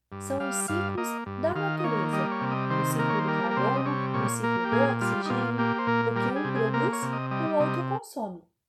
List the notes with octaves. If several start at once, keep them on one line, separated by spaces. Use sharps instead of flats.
G2
G3 F5
G2 F5
A#3 D#5
G2
D#3 F5
D#5
A#3 C#5
G3 D#5
C#5
C3
D#5
D#3 C5
A#3 A#4
C#5
C5
G3 A#4
A#4
C3 C5
D#5
G3 C#5
A#2 C#5
A#3 A#4
G4
A#2 G#4
G3 F4
D#4
A#2 F4
A#3 G4
C5
A#2 A#4
G3 A#4
G#4
C3
G#4
A#3 A#4
C#5
C3
D#5
G3 D#5
C3 D#5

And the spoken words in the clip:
São os ciclos da natureza. O ciclo do carbono, o ciclo do oxigênio, o que um produz, o outro consome,